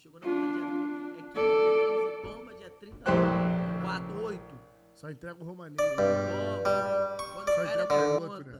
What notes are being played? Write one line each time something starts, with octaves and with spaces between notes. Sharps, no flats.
D4 F4
D4
A4 D5
A#1 A2 G4 C5 G5 F#6
D5
G2
G3
C#6
D5
D3